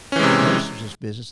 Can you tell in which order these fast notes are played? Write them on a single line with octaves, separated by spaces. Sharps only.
C#4 E3 G#3 C3